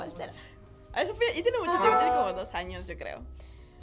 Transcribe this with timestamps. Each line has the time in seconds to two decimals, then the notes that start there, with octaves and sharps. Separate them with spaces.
1.66 F4
1.72 F#4
1.78 G3
1.84 A4
1.91 B3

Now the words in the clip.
¿Cuál será? Ah, Eso fue, y tiene mucho tiempo, tiene como dos años, yo creo.